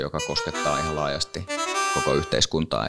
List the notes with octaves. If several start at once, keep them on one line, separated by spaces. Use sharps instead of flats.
B4
A#4
B3 E4 G4
D4
E4
F#4
G4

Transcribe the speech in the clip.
joka koskettaa ihan laajasti koko yhteiskuntaa,